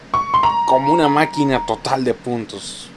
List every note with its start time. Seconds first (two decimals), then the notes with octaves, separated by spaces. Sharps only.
0.14 C#6
0.34 C6
0.43 A#5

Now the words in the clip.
como una máquina total de puntos.